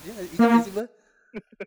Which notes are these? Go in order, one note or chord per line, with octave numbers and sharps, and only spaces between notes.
A#3